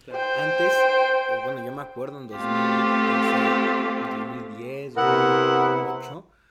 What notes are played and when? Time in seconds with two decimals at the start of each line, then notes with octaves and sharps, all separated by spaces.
0.13 C5 G5
2.35 A3 B3 C4 F4 G4
4.96 C3 B3 E4 A#4 F#5